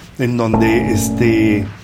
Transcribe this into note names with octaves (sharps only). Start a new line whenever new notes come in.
F#1 A#2 A3 C#4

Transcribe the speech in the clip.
en donde este